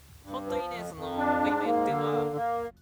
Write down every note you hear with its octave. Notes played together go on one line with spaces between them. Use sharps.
G2
F3
F2
F2
D4
G#2
A#3
D3
A#3
A#3